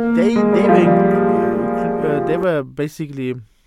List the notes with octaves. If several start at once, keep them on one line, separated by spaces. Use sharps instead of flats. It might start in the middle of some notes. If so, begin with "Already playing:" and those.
Already playing: A#3
G#3
G3
G3
F3
G3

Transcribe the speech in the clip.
They they were uh, uh, they were basically